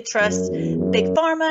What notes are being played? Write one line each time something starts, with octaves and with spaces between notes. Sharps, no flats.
F#2
E2
F#2